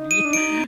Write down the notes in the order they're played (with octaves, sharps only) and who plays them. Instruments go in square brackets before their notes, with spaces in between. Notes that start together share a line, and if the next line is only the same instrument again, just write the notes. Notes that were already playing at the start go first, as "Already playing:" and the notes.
Already playing: [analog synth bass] D#4
[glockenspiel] D#7
[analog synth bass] D4
[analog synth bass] D#4 [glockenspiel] D7